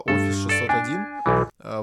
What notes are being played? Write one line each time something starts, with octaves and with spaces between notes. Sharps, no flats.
G2 A4
A4 D5
D4 G#5
B1 E3